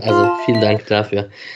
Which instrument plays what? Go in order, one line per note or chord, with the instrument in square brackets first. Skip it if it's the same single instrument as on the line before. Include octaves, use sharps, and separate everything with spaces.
[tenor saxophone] F4 [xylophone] C6
[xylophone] A5
E5
E5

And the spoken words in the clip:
Also vielen Dank dafür.